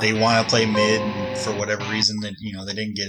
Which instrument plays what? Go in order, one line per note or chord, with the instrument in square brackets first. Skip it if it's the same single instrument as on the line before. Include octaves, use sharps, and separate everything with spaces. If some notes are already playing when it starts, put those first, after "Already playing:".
[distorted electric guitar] A2
G2 B2
[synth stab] C5
[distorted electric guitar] B2 D4